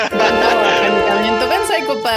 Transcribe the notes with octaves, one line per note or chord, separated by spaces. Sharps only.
D#2 F4 A4 A5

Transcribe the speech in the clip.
tanto apanicamiento. Ven Psycho